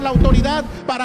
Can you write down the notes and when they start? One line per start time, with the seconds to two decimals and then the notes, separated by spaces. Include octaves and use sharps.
0.15 D#3
0.21 F4
0.26 D#4
0.31 A3
0.37 A#3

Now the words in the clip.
la autoridad para